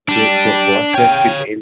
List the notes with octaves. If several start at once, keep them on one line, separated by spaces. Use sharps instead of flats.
D4 G4 D5
C#5 F5 G5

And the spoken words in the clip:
durch, durchforstet, speziell